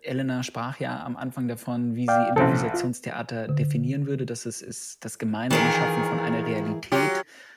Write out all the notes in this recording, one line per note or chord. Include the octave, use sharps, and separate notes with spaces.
D5 F5 G5
A1 C3 F3 C4 C#4 A4
F4
D3
F2 D#3 E3 G#4 A#4
F#3 F4 G4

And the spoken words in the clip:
Elena sprach ja am Anfang davon, wie sie Improvisationstheater definieren würde, dass es ist das gemeinsame Schaffen von einer Realität,